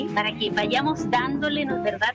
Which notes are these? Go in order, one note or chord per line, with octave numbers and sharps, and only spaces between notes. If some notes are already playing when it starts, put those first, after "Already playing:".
Already playing: G#2 G#4
E3
D#2
D3 F3
C#2 D#4
C#3 E3
D2 E4
D3 F3
G#2
E3
C#2 F4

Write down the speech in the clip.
Para que vayamos dándole, ¿no es verdad?,